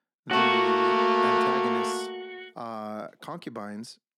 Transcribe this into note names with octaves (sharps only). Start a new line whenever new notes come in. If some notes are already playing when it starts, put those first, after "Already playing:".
A3 A#3 F#4